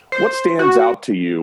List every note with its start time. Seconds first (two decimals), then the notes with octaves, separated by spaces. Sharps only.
0.12 C5
0.59 F#4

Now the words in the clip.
what stands out to you?